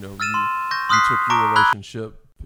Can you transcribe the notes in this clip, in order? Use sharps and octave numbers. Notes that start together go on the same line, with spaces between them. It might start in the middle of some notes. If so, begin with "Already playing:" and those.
E6 F6 A6 D#7 E7
C6
C#6 G6 A#6
C6 D#6 F6 F#6 B6 C7
A5 A#5 C#6 D6 A#6 D7
B5 E6 F#6 G#6 G7